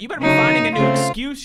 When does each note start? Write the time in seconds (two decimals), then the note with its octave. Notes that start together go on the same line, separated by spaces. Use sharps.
0.22 C#3 F#3 A3 D#4
0.76 C#3 A3 C4 F4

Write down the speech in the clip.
You better be mm-hmm. finding a new excuse.